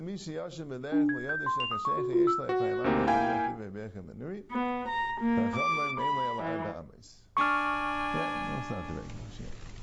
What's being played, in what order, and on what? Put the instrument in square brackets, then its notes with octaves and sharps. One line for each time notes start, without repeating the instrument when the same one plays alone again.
[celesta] D4
G#6
G6
C6
F7
D#6
C#6
F#4
F4
E6
[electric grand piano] F#4
D2 A#3 C4 D#4 G4
A#3 E4 F5 G5 G#5
[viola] B3
A#5
A#3
D6
B5
E3
[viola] D4 G#5 [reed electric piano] C#6 F6